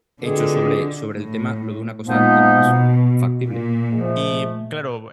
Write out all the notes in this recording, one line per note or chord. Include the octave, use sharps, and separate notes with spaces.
B2 D3 G#3 C4 F4 G#4
A2
A#2 F3 G#3 B3 D#4
B2
A#2
G#2 F3 A3